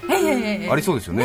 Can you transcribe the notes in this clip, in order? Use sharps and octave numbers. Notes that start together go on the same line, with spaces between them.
F4
G4
G#3